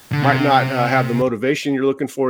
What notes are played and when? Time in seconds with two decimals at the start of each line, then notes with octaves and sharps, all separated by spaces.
0.12 D3
0.23 C3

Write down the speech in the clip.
might not uh, have the motivation you're looking for.